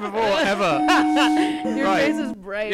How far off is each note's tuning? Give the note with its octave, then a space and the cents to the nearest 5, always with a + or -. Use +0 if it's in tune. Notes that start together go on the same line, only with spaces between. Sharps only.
D#4 -30 F#5 +0
A3 +0 D#4 +0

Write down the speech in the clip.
before, ever. Your Right. face is bright